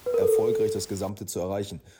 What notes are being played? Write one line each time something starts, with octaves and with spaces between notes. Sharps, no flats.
B4
A#4
A4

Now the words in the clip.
erfolgreich das Gesamte zu erreichen.